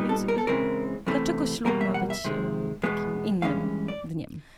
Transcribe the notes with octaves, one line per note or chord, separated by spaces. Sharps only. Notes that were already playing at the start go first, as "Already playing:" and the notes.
Already playing: A#2 G3 B3 D#4
A4
A#4
A4
C#3 E3 G#3 C4 A#4
E2 C3 E3 A3
E2 B2 G3 A#3 A#4
E5
F#5
E5
C3 D#3 G#3
E2 B2 G#3 B3
G2 E3 G#3 C#4 F5
D5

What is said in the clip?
Więc y, dlaczego ślub ma być y, takim innym dniem.